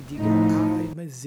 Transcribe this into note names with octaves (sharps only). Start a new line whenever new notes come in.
A2 F3 D#4